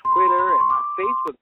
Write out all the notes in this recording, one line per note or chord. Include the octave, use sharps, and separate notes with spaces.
C6
B5
C6
B5
B5
C6
C#6
D6
C6